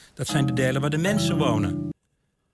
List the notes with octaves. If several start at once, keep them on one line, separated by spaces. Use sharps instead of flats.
E2 C#3 F3 G#3 D#4
F#2 C#3 E3 G3
E4
D4
D4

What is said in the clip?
Dat zijn de delen waar de mensen wonen.